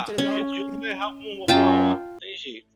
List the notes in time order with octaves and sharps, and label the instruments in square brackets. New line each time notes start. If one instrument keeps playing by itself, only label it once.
[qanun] C#4
[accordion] F#2 [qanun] F4 G5 A5